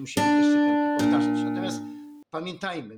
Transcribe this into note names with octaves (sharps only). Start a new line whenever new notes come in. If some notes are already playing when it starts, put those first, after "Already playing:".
D4
A#2